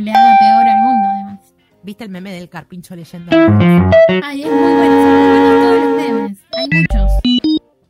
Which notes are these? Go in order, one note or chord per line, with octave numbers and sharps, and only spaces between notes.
G5
E4
G#2
F3
F#2
E5
F#3
C#4 A#4
E5
E3
G1
B3
D#4